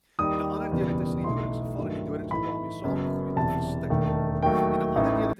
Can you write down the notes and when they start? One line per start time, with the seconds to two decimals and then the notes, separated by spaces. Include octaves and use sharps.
0.19 D#2 D#3 G3 D#4 D#6
0.72 F#1 E2 B2 G3 B3
1.24 B1 B2 A3 E4 C6
1.78 G2 D#3 F#3 A3 E4
2.30 A2 E3 A3 D#4 B5
2.84 F#1 F#2 F#3 B3
3.36 E1 E2 C3 A5
3.90 E1 D#2 D#3 A3 D#4
4.43 D#2 D#3 F#3 A3 G5
4.96 A1 A2 E3 A3 D#4